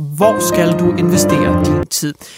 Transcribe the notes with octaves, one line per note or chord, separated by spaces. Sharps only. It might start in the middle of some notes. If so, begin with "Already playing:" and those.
G#2 C5
F3
G#2 D#5
F3
G2
D3 F3
G2 D5
D3 F3 C5
F2
D3 F3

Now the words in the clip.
hvor skal du investere din tid?